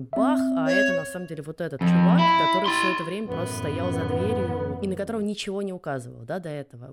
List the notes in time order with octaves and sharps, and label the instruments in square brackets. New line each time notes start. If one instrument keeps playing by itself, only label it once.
[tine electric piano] C4 E5
[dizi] C#5
[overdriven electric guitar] F2
E4
E4 C6
[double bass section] A1 F#2 A2 [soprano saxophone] B3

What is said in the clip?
бах, а это на самом деле вот этот чувак, который все это время просто стоял за дверью и на которого ничего не указывал, да, до этого.